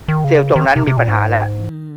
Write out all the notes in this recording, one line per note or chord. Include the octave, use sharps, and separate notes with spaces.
D#3
C#3
D#3
C3
C3
A#2
G#2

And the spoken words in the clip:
เซลล์ตรงนั้นมีปัญหาแล้วอื